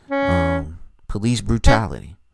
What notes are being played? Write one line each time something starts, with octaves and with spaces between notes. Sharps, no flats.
C#4
C#4